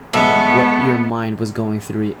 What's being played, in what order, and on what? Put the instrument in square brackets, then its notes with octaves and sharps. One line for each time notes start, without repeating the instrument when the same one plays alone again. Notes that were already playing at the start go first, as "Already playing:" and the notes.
[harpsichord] B1 E2 G#3 [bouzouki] A3 [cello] B3